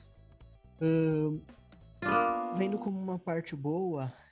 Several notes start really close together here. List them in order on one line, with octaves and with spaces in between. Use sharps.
F4 D4 B3 A#3